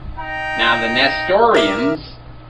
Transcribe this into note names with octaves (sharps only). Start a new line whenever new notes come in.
D#4 G5 A#5
A#4 E5 D6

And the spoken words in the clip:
Now the Nestorians